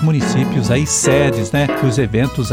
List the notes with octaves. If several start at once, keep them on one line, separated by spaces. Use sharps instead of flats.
A#2 F#3 A3 G#4
D2 F4 A#4 C#5
D#4 F#4 G#4 C5 E5